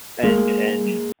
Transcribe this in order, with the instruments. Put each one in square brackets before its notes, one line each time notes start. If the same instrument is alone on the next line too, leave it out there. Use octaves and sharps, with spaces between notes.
[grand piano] G#3 A#3